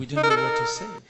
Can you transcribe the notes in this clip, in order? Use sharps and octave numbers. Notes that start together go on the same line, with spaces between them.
D#4
A#4
A4
A#4